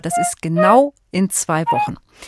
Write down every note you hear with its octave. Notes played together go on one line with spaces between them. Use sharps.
F5
D#5
A#5
G#5